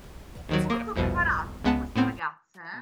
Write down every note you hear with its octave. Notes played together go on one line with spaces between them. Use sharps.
D#2 D#3 F#3
A#3
G1 C2 F2 B2
C#2 G#3 B3 F#5 A5
A2 B3 C4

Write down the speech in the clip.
Sei Considera- molto preparato su questa ragazza, eh?